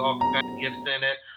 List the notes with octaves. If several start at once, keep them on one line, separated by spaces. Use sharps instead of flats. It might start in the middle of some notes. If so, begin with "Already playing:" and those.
Already playing: B2 G3
A#5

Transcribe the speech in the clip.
all kinds of gifts in it.